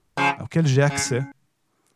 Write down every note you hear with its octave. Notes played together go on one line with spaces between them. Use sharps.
C#3 F3
C#3